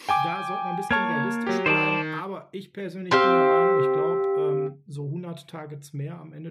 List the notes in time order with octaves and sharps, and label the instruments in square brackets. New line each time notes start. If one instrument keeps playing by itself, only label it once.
[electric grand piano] G5 G#5 D6
[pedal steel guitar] A#3 C#5 C#6 [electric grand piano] A5 F6 G#6
[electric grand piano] F#3 G4
[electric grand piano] D#3 [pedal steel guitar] C5 D5 A5
[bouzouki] C4 G4 F5